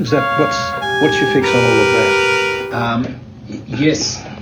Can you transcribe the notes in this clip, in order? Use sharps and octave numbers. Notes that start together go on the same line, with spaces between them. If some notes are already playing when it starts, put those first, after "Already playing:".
C#5 F5
G4 G#5
A#4 B4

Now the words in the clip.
Is that what's what's your fix on all of that? Um, yes,